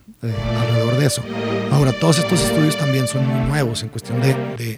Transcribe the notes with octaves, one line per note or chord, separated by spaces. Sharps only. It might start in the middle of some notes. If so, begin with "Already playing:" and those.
A#2 A3 D5
A2 G3 A#3 D#5
D5
A2 G3 A#3
D3 A3
C3 G3 A#3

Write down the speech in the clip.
eh, alrededor de eso. Ahora, todos estos estudios también son muy nuevos en cuestión de,